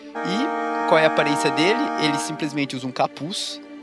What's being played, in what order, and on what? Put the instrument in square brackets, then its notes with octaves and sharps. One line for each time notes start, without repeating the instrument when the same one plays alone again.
[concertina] A#3 D#4 A#4 G5 G#5